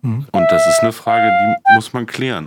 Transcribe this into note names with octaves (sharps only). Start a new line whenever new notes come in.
F5
E5
F5
G5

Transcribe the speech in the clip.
Mhm. Und das ist eine Frage, die muss man klären.